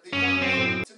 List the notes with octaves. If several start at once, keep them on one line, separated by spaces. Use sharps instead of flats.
F#2 C#4
C4
A2